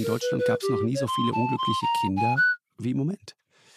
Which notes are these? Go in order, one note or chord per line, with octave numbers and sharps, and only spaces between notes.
A#4
B4
B4
G4
C#5
C6
A5
C6
A#5
G#5
F#6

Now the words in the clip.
in Deutschland gab es noch nie so viele unglückliche Kinder wie im Moment.